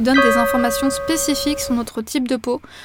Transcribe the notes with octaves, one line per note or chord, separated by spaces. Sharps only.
C#5 D#6 G6 B6